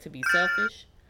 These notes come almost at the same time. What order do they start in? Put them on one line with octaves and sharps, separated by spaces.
G6 F6 A6